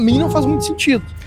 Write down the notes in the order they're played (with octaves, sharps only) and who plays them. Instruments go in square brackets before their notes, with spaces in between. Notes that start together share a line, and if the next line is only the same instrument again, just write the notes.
[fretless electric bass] A1 A2 F3 [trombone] G#4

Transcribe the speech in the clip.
mim não faz muito sentido.